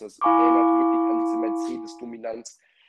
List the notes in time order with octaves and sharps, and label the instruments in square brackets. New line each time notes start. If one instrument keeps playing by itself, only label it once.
[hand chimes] E4 F5 G#5 B5 C#6 D6